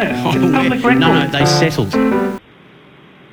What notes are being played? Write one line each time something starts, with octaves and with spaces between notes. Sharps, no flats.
B2
C3
C3
C3 E3
D3 F3
A3 C4
G3 B3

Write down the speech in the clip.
it. It's Oh, public record. No, no, they settled.